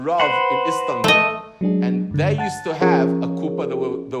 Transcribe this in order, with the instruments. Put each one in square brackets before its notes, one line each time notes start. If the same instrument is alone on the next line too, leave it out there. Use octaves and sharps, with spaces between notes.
[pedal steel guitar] B4 C5 F#5
[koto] A3 D#5
[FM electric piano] F#3 G#3 D4 G#4
G2 D3
F#5 A5 A6
F3 C#4 F4 G#4 A#4 C#5